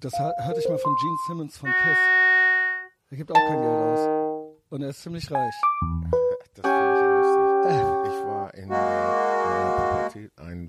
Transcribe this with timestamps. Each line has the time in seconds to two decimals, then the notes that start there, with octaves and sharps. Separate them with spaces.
0.13 F5
0.51 A#4
0.65 C5
0.85 C6
1.66 F#4
3.35 D#3 A5
5.35 G#5
5.63 D6
5.82 E2
6.13 B4
6.64 C#4 G4 F#5 G#5
8.70 G#3 A#3 F#4